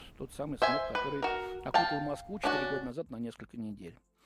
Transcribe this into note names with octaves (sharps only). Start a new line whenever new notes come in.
C5 E5 G#5
B4
F#4 A#4
F5 G5 A5
C#4 D4 F#4